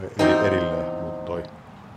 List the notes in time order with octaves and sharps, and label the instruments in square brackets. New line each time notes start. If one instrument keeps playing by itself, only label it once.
[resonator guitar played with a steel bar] E2 C4 D#4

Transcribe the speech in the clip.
eri, erilleen, mutta toi